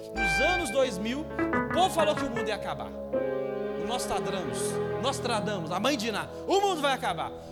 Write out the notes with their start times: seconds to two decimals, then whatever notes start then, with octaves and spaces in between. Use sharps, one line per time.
0.15 A1 G5
1.39 E4
1.53 B3
1.71 B3
1.83 G#5
1.99 G#3
2.17 C#4
2.36 A4
3.13 G#3 C4 G4